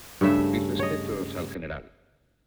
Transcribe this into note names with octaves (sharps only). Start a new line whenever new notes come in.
G2 C#3 A3 E5
C#5 D#5